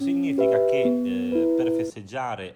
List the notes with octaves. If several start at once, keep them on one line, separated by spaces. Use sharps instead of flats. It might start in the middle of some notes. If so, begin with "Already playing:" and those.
Already playing: C#4
G4 B4 E5
B3
E4 B4